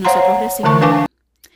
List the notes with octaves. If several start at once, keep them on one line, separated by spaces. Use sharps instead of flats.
C5 C#5 F5 F#5 A#5 C6
D3 E3 A3 A#4 A5 C#6
D4 B4 F5 G#5 A5 D6